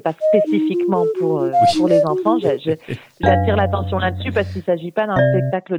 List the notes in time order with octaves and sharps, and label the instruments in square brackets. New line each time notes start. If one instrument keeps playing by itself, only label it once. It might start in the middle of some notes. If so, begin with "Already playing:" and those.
[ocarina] D#5
D#4
F4
A4
F#4
F4
F5
D#4
D5
F#4
E4
G#4
[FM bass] F#2 [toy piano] D4 B4 F5
[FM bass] C3 [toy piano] D5 E5